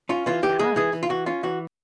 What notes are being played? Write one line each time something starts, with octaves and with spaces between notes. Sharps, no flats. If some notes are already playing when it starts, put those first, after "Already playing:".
C#4 F4
E3 F4
E3 G4
G#3 G#4
E3 G#4
E3
F4
E3 F#4
C#4 F4
E3 F#4